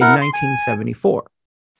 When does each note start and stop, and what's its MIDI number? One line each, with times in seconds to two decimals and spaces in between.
0.01 0.15 64
0.01 0.15 70
0.01 0.15 78
0.22 0.30 84
0.33 0.74 80